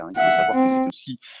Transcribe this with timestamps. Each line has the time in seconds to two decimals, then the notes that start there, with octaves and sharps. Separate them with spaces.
0.16 E5 F#5
0.53 C4